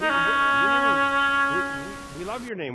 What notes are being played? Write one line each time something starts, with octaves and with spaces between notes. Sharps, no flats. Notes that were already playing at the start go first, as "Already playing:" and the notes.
D#4
C#4